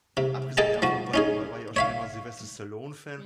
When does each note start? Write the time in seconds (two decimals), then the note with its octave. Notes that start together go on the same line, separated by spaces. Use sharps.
0.17 C3
0.57 G#4 A4 D#5 G5 A5 A#5
0.82 F3 F#4
1.14 C#4 D#4 G#4
1.76 C#5 E5 F5